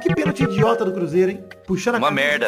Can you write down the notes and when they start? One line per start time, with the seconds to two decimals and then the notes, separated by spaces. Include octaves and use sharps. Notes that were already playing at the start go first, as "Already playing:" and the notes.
Already playing: E5
0.09 E3
0.17 G4
0.26 F3
0.41 E3 A#4
0.58 D3
0.66 C#5